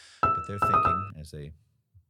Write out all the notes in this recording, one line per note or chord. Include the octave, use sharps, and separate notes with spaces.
E6
E6
D#6
E6